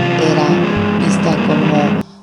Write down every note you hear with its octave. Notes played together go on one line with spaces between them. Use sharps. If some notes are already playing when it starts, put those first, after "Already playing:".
Already playing: F2 E3 F4
G#3
G2 E3 G3
G#3
A#3
A#3
G3
G#3